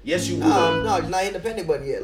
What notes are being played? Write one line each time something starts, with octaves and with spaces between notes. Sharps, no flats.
G#2 F3 A3 C#4
B4